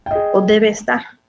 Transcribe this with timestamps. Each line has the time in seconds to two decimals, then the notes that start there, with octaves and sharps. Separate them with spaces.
0.06 G5
0.11 D#5
0.15 G#4